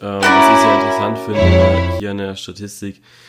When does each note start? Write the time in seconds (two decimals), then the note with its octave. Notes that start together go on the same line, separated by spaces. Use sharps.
0.23 C#4 E4 F#4 A#4 D5
1.34 F2 E4 C#5